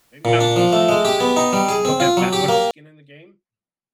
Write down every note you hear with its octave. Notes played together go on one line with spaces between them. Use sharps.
A#2
D4
F3
A3
G#3
G4
B3
D#4
G3
G#4
C4
F4
F#3
G4
A#3